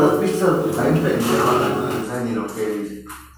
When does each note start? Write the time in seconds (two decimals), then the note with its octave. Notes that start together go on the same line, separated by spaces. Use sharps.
0.03 G#2 F#4 A4
0.65 F2 D3
1.28 F#2 C#3 F#4
1.40 G#4
1.51 F#4
1.62 G#4
1.73 F#4
1.84 G#4